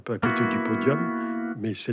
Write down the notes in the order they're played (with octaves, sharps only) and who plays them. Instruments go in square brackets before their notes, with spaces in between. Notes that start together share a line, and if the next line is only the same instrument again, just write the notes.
[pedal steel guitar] A#3 B3 E4 F#4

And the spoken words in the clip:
peu à côté du podium, mais c'est